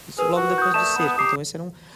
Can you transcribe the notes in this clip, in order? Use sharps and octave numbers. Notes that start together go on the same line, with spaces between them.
G#4 A#4 B4
F#4
E4 D#6 G6
A3 D5 E5 A5 E7
B3 A#5
G4 A#5 D6 D#6 C7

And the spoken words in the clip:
Isso logo depois do cerco. Então, esse era um